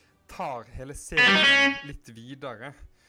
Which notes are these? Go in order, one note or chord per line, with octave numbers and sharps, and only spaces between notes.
B3
G3
D#4
C#4